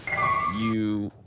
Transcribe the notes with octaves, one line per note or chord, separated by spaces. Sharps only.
C7
B6
D6
C#6